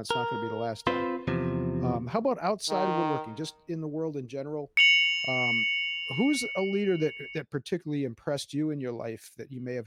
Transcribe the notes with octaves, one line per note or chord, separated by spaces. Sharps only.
A#4
C4 F4 B4 C5
E2 C3 F3
D#3
C#7 F7 F#7